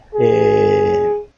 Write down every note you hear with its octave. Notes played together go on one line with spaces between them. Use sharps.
G#4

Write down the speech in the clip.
é,